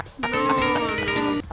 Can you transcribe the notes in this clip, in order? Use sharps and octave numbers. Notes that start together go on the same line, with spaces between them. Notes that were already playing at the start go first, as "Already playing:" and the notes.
A#4
D4 A4
C#4
D4 A#4
D#4
A#4
B4
A#4
D4